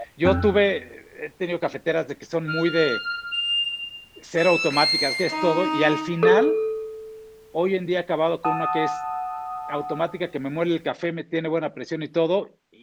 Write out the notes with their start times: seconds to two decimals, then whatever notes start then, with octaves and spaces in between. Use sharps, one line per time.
0.25 F2 G5 E6 F#6
2.48 F6
3.32 F7
4.38 E6
4.72 C7
5.30 D#4
6.23 A4
8.45 F#5 A5 D#6 E6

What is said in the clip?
Yo tuve, he tenido cafeteras de que son muy de ser automáticas, que es todo, y al final, hoy en día he acabado con una que es automática que me muele el café, me tiene buena presión y todo,